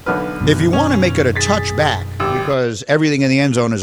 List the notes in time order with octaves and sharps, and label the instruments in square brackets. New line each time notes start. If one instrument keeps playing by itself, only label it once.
[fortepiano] B1 D3 F6 [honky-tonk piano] B4
[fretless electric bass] F#2 B2 D#3
[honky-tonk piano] C#4
[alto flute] G#4 [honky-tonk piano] A6 B6
[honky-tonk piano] G#1 E6 [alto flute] G4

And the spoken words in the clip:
If you want to make it a touchback because everything in the end zone is